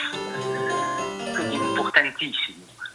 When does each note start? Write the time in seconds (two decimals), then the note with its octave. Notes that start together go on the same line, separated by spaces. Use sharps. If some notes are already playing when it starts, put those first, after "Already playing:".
Already playing: D4
0.13 G3 A4
0.34 C3
0.41 G4
0.56 C3
0.70 F4
0.77 D4
0.98 G3 E5
1.20 A#3
1.27 D5
1.34 E5
1.41 A2 D5
1.55 C5
1.62 G3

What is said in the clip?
eh, è importantissimo